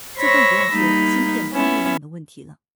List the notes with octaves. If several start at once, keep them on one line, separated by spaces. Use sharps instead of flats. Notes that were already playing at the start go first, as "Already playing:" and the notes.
C5 C#5 B5 C#6 E6 A#6
G3 A#3 D#4 B5
B3 C#4 E4